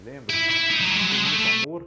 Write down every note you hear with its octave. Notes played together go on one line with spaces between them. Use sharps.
E4
E4
D#4
F#3
E3
G#3
F#3
G#3
A3
A3